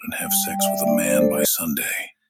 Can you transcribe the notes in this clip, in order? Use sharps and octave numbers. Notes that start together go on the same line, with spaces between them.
G3 G5
G3 G5
D5
G3 E5
D4 D5
C5
A3
A4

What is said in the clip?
and have sex with a man by Sunday.